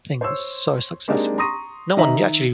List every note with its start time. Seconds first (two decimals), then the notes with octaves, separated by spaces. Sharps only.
0.21 C5 C#5 C6 E6
1.08 G#3 A#3 C4 D4 D#4 G4
1.38 A#5 C6 C#6 D#6 A#6 D#7
1.97 D#3 D#5 E5 A#5 F#7